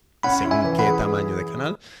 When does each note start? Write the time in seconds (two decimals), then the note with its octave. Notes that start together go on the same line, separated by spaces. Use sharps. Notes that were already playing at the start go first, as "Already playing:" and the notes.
0.23 C#4 F#5 B5
0.44 E4
0.51 E5 G#5
0.64 E3
0.79 F#5 B5
0.86 G#4